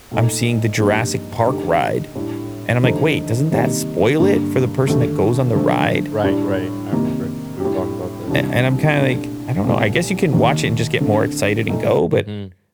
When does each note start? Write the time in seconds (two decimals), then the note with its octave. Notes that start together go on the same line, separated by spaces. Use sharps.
0.11 A#2 A3 D#4
0.79 G2 F3 A#3 D#4 G4
1.47 D3 A3 D#4 G4
2.15 A2 G3 D4
2.83 D#2 D3 F3 A3 D#4
3.51 C3 D#3 G3 A#3 D#4
4.19 G2 D3 G3 A#3
4.87 D#2 D3 A3
5.56 D3 F3 A3
6.24 A2 G3 D4
6.92 C3 D#3 A#3
7.60 A2 G3 D4 G4
8.28 C2 C3 D#3 G3 D4
8.96 A#2 A3 D4 F4
9.64 C2 A#2 A3
10.33 D#2 D#3 A#3 F4
11.00 D3 A3 C4
11.69 A#2 A3 D#4